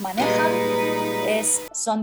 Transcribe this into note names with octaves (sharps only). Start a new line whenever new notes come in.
A#2 G3 G#3 D#4 B4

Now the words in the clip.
manejan son